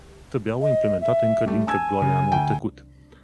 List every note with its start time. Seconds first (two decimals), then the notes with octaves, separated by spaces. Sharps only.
0.61 D#5
1.01 E5
1.46 G3 A3
1.67 G#5 A5 E6 G#6
2.02 C#3
2.32 D2 G5